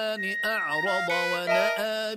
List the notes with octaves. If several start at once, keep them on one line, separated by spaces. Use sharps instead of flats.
A#6
A#5
F5
B4 C#7
A#4 D#5 E5 A5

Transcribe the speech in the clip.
أعرض ونأى